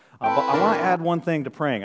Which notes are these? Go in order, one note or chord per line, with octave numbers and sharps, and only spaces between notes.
C4 E4 A4 B4 G5 B5
B2 E3 D4 A#4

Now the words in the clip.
Uh, but I want to add one thing to praying.